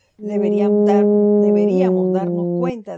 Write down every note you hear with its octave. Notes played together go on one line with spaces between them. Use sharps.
G#3
F#3
F3